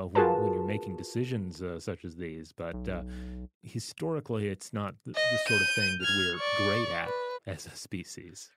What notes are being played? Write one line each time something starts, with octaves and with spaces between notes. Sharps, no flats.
F4 F#4 G#4 A#4 B4 A5
B1
D#5
G6 D#7
F6 G#6
D5 C#6
B4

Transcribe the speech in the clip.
Uh, when when you're making decisions uh, such as these, but historically, it's not the, the, sort of thing that we're great at as a species.